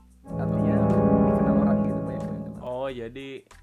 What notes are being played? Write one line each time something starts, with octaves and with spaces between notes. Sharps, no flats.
A1 D2 E3 G3 G#3 C#4